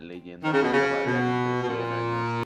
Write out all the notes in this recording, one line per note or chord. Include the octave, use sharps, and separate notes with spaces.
D#3
C#3
B2
C#3
B2
B2
A#2